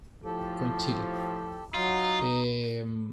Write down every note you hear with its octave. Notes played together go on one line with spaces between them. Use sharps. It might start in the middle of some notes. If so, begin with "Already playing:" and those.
A2 F3 G4 A4
F#3 D#4 F4